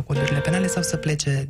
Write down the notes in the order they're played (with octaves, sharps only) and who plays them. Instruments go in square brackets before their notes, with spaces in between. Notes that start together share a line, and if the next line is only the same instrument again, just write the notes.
[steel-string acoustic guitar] A2 A#4 [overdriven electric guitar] A#3 [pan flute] C5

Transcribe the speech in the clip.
codurile penale sau să plece